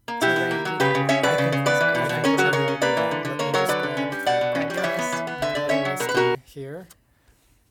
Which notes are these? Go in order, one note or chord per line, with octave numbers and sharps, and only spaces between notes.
A#3
B2 E4 G4
B2
A#3
F#3
C#3 G4 B4
C#3
C#4 C#5 E5
F#3 B4 D5
C#3
C#3
B3 B4 D5
E3
B2
B2
C#4 A#4 C#5
F#3 F#4 A#4
C#3 A#4 C#5
C#4
A#3 B4 D5
E3
D3
D3
A#3 A#4 C#5
F#3 A#4 C#5
D3 B4 D5
D3
C#4
G3
B2 D5 F#5
B2
C#4
G3
D5
E3 C#5 E5
B3
E3
B3
D3 E5
D3 D5
C#4 C#5 E5
F#3
B2 A#4
B4
B2 F#4 A#4